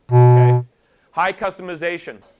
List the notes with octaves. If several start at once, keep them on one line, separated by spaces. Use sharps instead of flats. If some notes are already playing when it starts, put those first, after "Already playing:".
B2